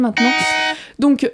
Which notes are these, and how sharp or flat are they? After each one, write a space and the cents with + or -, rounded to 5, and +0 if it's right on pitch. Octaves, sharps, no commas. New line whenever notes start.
D#4 +10 F#5 +25